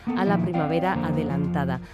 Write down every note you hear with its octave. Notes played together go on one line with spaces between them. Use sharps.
A#3 B3 A4
A#2 D#3 F3 E4
C4 D5 F5 G5
F2 D3 A#3 C5 A#5
F2 F3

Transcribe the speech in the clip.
a la primavera adelantada.